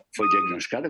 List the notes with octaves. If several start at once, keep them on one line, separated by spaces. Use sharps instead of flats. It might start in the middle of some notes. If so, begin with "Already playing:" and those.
D#6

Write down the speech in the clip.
foi diagnosticada